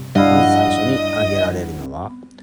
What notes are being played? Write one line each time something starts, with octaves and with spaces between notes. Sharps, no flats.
G2 D4 E4 D#5 F5 F#5